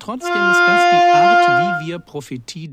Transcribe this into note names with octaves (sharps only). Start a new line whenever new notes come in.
F4 F5